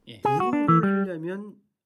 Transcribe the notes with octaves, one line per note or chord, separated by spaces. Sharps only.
G#4
F#4
D4
E3
G3